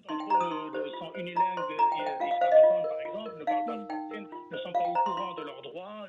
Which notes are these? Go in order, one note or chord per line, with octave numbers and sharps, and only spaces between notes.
D#4 C6
G5
G4 C5 A#5
D#6
D#4 C6
G4 C5
F4
C5
F4 A#5
C5 C6
F4 A#5
G5
C5
G5
F4 F5
F5
C5 F5
D#5
F4
A#4
F4
A#4
D#4 F5
A#4
D#4 G5
A#4
F4
C5
F4 F5
G5
C5 A#5
C6
F4 C6
A#4